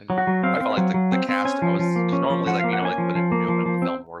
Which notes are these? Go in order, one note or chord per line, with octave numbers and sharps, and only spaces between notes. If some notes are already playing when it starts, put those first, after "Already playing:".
F#3
F#4
F#3
C4 F5
C4
F#3
F#3
C4
C4
C#4 G#5
F3
F3
A#3
C#4
F3
F3 F#5
A#3 F5
F#5
C#4 G#5
F3
F3
A#3
F3
F3
C4